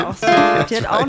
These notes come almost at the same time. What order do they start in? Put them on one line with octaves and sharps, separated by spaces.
A3 F4 G#3 D4